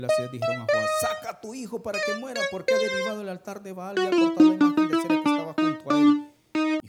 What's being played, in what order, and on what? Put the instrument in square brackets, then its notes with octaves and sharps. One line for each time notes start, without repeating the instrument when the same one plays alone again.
[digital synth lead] D#5
E5
D5
D#5
D#5
D5
C#5
C5
F#4
F4
E4
D#4
D4
D#4
E4
D#4
D4
D#4
D4
D#4